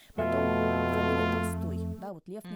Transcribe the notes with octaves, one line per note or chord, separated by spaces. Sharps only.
F2 B2 A3 F4 A4 E5